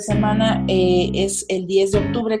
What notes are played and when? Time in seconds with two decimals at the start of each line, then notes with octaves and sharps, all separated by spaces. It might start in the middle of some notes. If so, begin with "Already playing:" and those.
0.10 C2 C3
1.93 G1 G#2 C#4